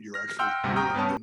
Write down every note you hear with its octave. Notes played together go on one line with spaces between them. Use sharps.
F6 A#6
F#5 G5 C6 E6 F6 G6
D2 G2 C3 G3
G5 A#5 C#6 D#6 F6 G6
G2 B3 C#4 A5